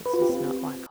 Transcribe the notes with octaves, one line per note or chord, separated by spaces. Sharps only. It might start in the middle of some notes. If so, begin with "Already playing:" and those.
B4
F4
G4
C4